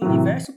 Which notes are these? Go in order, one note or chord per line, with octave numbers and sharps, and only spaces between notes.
A2 C3 E3 F#3